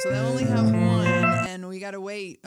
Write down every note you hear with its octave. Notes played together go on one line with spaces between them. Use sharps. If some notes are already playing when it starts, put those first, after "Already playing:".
Already playing: C5
C3
A2
F3
A#2 C5
E5